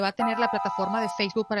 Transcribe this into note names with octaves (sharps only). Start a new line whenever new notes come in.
F5 G5 A5 B5 D#6 E6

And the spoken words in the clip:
va a tener la plataforma de Facebook para